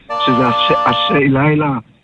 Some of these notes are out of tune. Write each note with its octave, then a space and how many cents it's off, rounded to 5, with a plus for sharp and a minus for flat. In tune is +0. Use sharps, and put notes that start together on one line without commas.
A#3 +0 D5 +0 A5 +5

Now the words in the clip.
שזה אשי לילה